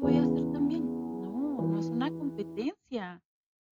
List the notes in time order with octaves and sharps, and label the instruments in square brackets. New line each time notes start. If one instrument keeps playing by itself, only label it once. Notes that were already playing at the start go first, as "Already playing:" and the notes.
[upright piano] E2 C#3 E3 B3
E3